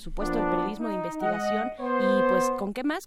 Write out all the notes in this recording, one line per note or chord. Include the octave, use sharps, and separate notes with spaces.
F3 A#3 B3 D4
D#4
G#3 D#5 F#5
B3 C5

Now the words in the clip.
supuesto, el periodismo de investigación. Y pues, ¿con qué más?